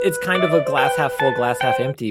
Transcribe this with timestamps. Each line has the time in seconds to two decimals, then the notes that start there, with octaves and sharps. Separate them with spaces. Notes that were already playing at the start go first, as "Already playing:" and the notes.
Already playing: B4
0.35 D5 E5
0.51 D5
0.65 C5
0.77 B4 G5
1.20 B4 A5
1.61 C5 G5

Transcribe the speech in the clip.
it's kind of a glass half full, glass half empty.